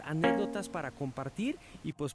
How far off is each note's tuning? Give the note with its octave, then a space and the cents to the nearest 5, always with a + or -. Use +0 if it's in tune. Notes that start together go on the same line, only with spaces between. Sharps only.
A#3 +0 C#4 -15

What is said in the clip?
anécdotas para compartir y pues